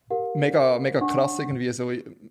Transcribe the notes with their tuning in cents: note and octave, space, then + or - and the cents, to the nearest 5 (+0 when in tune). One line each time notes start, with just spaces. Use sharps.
G4 -10 A#4 +0 F5 +45
D4 +0 F#5 +0 C#6 -30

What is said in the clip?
mega, mega krass irgendwie so,